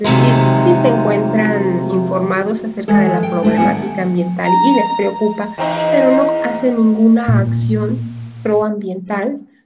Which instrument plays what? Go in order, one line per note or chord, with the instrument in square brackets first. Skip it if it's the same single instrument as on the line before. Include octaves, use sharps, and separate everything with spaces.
[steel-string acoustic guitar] F2 C3 D#3 F#3 G#3
[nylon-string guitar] E3 G#3 A4
G5
D#2 A3 D4
D2 G3 B3 C5 F#5 G#5
D#3
[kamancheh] A#5
[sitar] E2 C4 D#4
[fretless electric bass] A#2